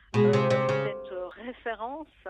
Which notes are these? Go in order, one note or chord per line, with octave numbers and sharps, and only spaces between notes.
B2 G#3 G#4
C3
C3
C#3